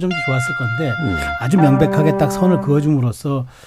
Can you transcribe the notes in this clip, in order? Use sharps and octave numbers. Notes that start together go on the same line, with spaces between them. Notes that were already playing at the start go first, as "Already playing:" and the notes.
F5
G3